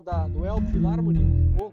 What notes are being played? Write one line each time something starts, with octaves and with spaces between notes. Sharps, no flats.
F2
G3
F#3 G#3
E3
E1 E2